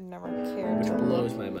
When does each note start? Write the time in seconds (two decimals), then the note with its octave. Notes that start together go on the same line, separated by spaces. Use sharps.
0.24 B3 D#4 G#4 B4 D5 G5
0.63 A3 D#4 G#4 B4 D5 G5
0.76 A3
0.89 B3
1.02 C4 C#4 E4 G4
1.41 C4 E4 G4